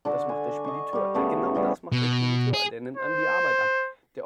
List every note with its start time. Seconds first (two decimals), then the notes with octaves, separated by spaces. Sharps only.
0.05 D3 D4 F#4 A4
0.29 G#5
0.64 D#5 C#6
0.93 G3 G4
1.14 C#3 A3 B3
1.55 E3 G3 B3 C#4
1.92 B2
2.54 G#4
2.97 C5